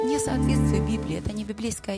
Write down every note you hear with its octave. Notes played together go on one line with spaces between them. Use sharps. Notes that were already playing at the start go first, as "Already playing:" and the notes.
Already playing: A4
D2 D3 A3 C4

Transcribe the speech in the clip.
не соответствует Библии, это не библейская